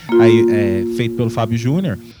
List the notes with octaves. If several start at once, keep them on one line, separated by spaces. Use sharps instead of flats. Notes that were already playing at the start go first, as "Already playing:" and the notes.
A#3 F4